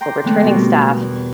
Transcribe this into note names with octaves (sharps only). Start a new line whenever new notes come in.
G5 A#5 C6 D6
D3 E3 G#3 A3 B3 C4
B2 D3 G3 A#4
E2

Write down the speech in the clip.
for returning staff